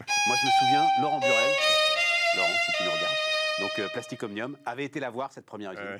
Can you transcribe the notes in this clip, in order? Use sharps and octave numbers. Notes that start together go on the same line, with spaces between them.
G#5
G5
C#5
D#5
F5
D#5